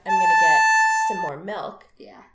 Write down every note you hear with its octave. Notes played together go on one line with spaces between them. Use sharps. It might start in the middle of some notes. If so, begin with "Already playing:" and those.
A5